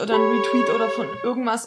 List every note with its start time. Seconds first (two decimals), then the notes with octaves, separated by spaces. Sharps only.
0.11 G4 A4 C#5 B5